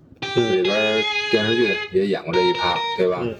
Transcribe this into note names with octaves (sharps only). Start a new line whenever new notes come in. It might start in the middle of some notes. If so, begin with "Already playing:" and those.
G4
G#4
A#4
A#4
A#4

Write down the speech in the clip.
这嗯里边电视剧也演过这一趴，对吧？